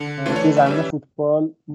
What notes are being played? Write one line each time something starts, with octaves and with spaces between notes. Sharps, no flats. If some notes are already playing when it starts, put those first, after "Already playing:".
Already playing: D3
E3 A3 D4 F4
C#5
E5
E3 G3 C#4